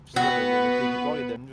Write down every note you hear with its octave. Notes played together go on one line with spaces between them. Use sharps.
B3 F#4 B4